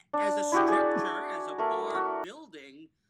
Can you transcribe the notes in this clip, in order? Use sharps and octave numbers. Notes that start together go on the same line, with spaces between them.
D4
E4 F#4 G4
G#4 D5
A3 A#4
F#4